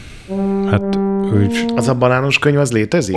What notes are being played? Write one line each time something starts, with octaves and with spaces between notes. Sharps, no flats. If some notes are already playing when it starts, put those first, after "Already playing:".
G3
G3
A#3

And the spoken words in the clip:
hát ő is Az a banános könyv, az létezik?